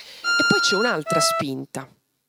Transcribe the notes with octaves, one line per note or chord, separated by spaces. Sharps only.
F6
E5